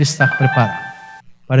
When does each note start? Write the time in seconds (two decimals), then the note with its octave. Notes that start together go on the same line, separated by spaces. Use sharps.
0.21 G6
0.31 D6
0.42 G5
0.53 A5